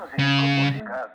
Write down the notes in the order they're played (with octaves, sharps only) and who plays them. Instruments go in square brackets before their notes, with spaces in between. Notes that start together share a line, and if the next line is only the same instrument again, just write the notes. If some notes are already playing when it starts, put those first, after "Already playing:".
[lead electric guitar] C#3